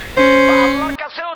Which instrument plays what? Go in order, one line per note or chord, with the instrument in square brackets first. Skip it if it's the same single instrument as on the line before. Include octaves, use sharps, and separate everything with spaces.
[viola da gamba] C#4 [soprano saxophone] C5